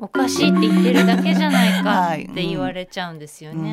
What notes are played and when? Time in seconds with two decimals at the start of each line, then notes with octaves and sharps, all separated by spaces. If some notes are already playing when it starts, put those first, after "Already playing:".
0.15 C#4 F#4
0.36 F4
0.43 F#3
0.57 D#4
0.70 F#3
0.77 F4
0.98 F#3 F#4
1.26 F#3
1.54 F#3
1.81 C#4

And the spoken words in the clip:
おかしいって言ってるだけじゃないかはい。って言われちゃうんですよね。